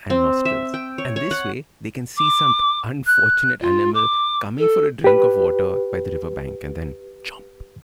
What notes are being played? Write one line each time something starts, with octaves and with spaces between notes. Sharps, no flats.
C4
E5
G5
C#5
C#5
F#5
D6
F#6
F4
D6
A4
G4 B4